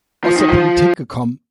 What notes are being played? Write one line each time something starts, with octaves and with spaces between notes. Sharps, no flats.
F3
D#3
F3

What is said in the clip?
aus der Politik gekommen.